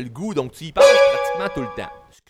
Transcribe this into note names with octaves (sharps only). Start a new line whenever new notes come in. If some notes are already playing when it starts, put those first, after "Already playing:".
B4 C#5 G#5 D6 G#6